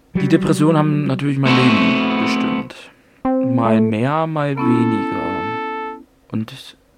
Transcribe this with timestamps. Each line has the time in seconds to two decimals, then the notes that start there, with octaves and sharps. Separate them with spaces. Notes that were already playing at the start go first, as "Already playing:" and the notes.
0.15 F#3 G3
1.46 A3 B3 C4 E4 F#4
3.25 C4
3.65 A3
4.58 B3 C#4 E4 A4